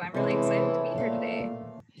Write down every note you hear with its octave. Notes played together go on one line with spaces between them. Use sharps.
A2 C3 E3 G#3
A#2 A3 F5